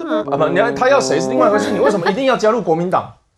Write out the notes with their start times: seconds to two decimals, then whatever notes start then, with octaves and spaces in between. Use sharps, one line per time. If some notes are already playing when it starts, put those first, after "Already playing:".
0.09 D#4
0.24 C#3
0.88 C3
1.36 D#4
1.52 G#2 C#4
1.68 C#4
1.83 D#4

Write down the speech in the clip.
嗯，啊不，你要他要谁是另外一回事，你为什么一定要加入国民党？